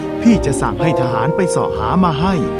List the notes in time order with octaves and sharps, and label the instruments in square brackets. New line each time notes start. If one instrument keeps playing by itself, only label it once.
[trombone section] D4 G4
[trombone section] E3 [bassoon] F3
[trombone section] F2 C5 [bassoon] A#4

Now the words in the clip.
พี่จะสั่งให้ทหารไปเสาะหามาให้